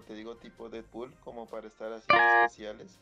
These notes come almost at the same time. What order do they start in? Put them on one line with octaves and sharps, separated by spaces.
D5 F4 A#4 G#5